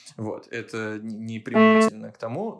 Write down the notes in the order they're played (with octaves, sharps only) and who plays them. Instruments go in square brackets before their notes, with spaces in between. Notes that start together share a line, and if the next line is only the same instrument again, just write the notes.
[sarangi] A3